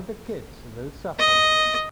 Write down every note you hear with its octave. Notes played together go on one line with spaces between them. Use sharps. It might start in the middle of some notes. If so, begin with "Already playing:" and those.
D#5